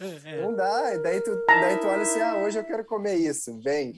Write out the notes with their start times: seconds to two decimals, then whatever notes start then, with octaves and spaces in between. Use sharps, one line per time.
0.32 A#4
1.49 D#4 E4 E5 A5 A#5